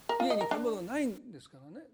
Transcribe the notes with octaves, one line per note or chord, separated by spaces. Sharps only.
A#4
F4
D#5
A#4
D4